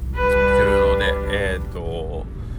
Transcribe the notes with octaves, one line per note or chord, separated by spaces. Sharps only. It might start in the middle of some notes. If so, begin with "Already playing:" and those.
G3 D4 B4